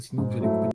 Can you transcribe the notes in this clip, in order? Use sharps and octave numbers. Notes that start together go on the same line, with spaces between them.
G#2
F#3 A3 E4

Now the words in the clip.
sinon vous allez couper le